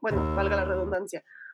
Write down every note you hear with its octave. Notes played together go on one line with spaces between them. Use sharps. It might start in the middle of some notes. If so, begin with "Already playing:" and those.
D#2